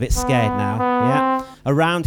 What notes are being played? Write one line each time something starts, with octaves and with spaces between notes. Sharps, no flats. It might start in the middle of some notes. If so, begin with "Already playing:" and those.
B3
B3
C4